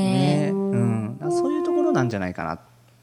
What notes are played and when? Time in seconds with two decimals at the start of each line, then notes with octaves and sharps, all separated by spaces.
0.22 G3
1.24 F4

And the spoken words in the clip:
ねうん、そういうところなんじゃないかな